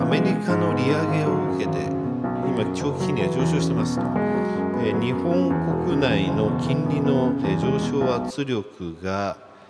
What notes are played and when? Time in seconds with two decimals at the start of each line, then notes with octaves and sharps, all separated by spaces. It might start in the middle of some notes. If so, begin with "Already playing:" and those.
Already playing: C#2 B2 E3
0.11 G#3
0.30 G#3
0.49 G#2
0.69 B3
0.89 G#2
1.08 G#1
1.26 F#3
1.46 F#2
1.66 G#1
1.85 C#3
2.04 B2
2.24 B1
2.43 F#3
2.62 F#2
2.80 F#1
3.00 F#3
3.20 E3
3.39 E2
3.58 C#4
3.77 B2
3.97 B1
4.16 G#3
4.35 F#3
4.55 F#2
4.73 B3
4.94 F#3
5.12 F#2
5.31 C#4
5.50 E2
5.70 E1
5.90 C#3
6.08 E2
6.27 F#1
6.47 B2
6.67 E3
6.86 F#2
7.05 B3
7.24 C#3
7.44 E2
7.63 G#3
7.81 B2
8.01 B1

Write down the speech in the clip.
アメリカの利上げを受けて今長期金利が上昇してますと、えー、日本国内の金利の上昇圧力が